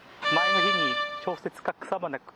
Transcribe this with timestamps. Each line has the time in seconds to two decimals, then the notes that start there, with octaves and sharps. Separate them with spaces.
0.23 D5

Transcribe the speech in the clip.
前の日に小説家草花